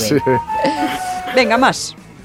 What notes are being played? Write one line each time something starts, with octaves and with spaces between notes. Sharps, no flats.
A#5
A5
F#5
F#5
C5
D5
C5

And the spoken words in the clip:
sí. Venga, más.